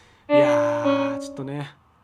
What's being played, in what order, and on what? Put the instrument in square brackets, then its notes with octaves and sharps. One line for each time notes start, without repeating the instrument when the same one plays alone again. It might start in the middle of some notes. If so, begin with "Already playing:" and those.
[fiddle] D4
C#4